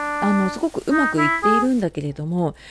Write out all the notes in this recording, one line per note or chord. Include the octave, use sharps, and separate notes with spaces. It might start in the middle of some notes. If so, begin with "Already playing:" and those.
Already playing: D4
D#4
E4
G#4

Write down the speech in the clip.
あのすごくうまくいっているんだけれども